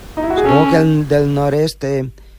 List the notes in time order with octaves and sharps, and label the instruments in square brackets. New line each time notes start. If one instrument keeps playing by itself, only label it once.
[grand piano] D#4
E4
F#4
G#4
[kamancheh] C#4 [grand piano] A4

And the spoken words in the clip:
Supongo que el del noreste,